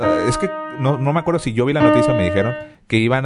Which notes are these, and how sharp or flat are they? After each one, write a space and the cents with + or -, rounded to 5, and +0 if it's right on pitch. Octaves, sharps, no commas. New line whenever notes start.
D#4 -5
D#4 -45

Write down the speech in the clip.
es que no, no me acuerdo si yo vi la noticia me dijeron que iban